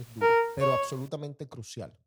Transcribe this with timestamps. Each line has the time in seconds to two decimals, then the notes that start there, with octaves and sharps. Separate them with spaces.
0.21 A#4
0.61 C#5